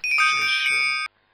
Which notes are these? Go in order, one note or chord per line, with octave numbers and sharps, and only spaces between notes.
D#7
D7
D#6 G6 C#7
D7
C#7